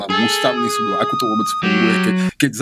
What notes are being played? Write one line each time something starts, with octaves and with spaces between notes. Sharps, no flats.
G#4 A4
D#6
F#3 G4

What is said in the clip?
len ústavný súd, ako to vôbec funguje, keď, keď